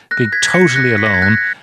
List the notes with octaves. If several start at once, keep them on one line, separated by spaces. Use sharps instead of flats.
F#6 A#6
G#6 B6
A#6 C#7
F#6 A#6
B6
A#6
G#6
F#6 A#6